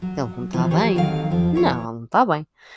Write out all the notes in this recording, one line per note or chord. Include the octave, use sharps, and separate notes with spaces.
F#3
E3 F3 C4 E4
F4 G4 G#4 C5 C#5
D3 D#3 F#3 C4 A#4 F5
F2 F3
B3 E4 C#5